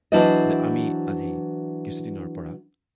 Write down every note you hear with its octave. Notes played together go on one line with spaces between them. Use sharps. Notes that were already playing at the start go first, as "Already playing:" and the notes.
E3 F#3 D4 E4 C5 D#5